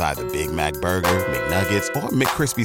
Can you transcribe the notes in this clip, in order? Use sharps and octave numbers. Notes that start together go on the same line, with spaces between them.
F#3
E4 B4 C5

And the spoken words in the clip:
either Big Mac Burger, McNuggets, or McCrispy